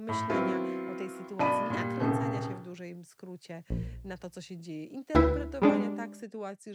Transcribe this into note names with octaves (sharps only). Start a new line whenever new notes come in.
A2
D#3 F#3 B3 C4 E4 F4
B1 D4 D5 A5 B5 D#7
A#2 G3
D#1 C2 C#3 A4
A#1
D2 E4 B4
G3 G#3 D4